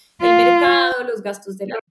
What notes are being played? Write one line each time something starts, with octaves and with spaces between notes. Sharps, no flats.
F4